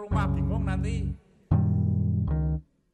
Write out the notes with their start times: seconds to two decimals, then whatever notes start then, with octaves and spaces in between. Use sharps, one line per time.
0.11 C2 F#2 C#3
1.51 F#2 A#2 D#3 G3
2.27 C#2 D#3